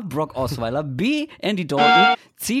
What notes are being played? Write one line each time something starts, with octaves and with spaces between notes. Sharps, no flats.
A#3 F5 F#5